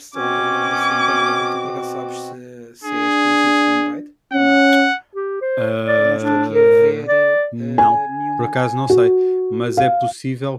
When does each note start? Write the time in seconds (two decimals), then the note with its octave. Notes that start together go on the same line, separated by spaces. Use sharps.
0.16 B2 C4 C#4 F#4 D6
2.84 D4 G#4
4.33 C#4 F#5
5.15 G4
5.42 C5
5.88 D5
6.22 D4
6.54 A#4
7.08 D5
7.78 G#5
8.90 F#4
9.77 F5